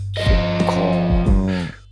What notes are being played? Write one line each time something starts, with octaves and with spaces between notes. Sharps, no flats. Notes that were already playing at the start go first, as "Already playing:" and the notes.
F3 D#5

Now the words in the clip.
そっか、うん。